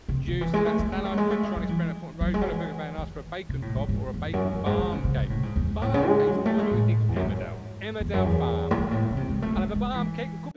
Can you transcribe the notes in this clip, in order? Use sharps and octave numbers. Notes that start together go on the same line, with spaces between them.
C3
D#3
E3
G#3
A3
A3
G#3
A3
F#3
G#3
A3
G#3
F#3
E3
F#3
G#3
F#3
E3
D#3
C3
A2
G#2
G#2
E2
F#2
F#2
G#2
D#3
C#3
C#3
C3
A2
G#2
E2
G#2
A2
C#3
G#3
F#3
A3
G#3
A2
E2
F#2
G#2
E2
F#2
E2
A2
G#2
A2
C#3
C3
G#3
A3
G#3
G#3
E3